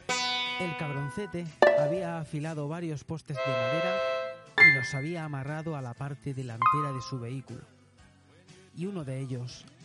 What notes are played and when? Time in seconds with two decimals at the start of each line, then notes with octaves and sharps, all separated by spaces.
0.09 B3
1.62 D5 E5
3.37 C5 E5
4.58 A6 C7
6.62 C6 D#6